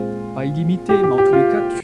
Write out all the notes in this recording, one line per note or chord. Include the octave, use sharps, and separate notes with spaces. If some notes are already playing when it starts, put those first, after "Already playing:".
Already playing: A#2 G#3 C4 F4
G4
G4
G4
F4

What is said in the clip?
pas illimité, mais en tous les cas,